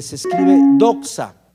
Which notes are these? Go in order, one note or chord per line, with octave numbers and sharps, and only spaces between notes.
F#4
F5
C#4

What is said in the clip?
se escribe doxa